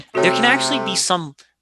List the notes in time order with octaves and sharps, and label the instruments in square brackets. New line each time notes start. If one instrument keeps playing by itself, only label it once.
[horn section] C3 A3 [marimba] F#4 A4 C#5